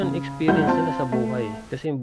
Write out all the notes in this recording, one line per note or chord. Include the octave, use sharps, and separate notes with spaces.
C#3
G1 F#3 G#3 E4 F#5 G6
C4 F4 A5
A3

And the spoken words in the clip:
on experience nila sa buhay. Kasi yung